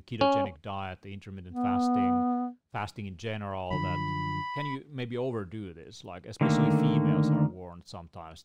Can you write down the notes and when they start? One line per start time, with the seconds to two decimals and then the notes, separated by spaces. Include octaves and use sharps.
0.21 C#4
1.52 B3
3.71 F#2 D3 F3 B5
6.41 D3 D#3 A3 A#3